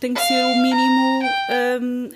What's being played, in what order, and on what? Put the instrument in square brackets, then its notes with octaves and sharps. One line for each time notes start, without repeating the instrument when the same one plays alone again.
[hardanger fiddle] F5
A#5
G5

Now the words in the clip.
tem que ser o mínimo um,